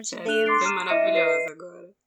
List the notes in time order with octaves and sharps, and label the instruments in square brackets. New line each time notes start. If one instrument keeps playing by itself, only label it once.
[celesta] D4 A4 F#6 F7 G7
C6 D6 A6 C7 D7
A#5 F6 D#7 E7
E4 D#5 E5 A#6 C#7 D#7
B4 C7 D#7